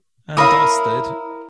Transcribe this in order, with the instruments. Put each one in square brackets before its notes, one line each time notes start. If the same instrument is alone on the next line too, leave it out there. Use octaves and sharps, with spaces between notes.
[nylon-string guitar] E4 C#5 F5 [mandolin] A#4 B5 D#6